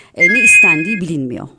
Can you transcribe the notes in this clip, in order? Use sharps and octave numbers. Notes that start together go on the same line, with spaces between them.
C7
G#6
D#7